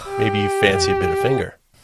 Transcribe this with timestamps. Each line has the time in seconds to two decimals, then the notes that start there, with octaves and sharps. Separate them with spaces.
0.09 G4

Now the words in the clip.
maybe you fancy a bit of finger.